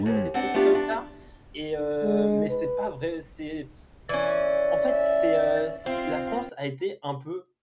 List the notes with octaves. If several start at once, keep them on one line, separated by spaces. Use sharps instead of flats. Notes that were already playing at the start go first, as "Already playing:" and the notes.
D#2
C4 D4 B4 F#5
A3 B3 D4 F4 G4
D4
G#3
B4
E3 C#4 D5
E5
C4 F4